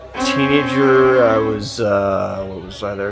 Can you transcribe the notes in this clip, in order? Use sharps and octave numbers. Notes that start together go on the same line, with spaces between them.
C4 C#4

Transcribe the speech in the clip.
teenager, I was uh, what was I there?